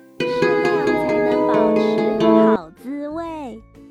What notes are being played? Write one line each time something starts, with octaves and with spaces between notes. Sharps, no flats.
B4
G#4
G#4
D#4 G#4
G#4
B4
A3
G#4
G#4
A3 E4